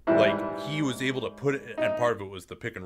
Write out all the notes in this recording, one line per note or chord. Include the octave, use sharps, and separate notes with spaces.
G#2 E3 G3 E4
D#4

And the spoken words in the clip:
like he was able to put it and part of it was the pick and